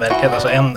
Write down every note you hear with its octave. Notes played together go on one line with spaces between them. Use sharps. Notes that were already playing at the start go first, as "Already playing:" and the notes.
E3 F#4
B3 D4
E3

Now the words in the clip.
verklighet alltså en,